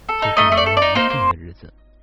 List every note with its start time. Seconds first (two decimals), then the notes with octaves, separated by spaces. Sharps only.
0.09 A4
0.22 D#4
0.37 A3 D#5
0.52 A3
0.57 D5
0.66 A4
0.77 D#4 D5
0.95 A#3 C5
1.10 A#3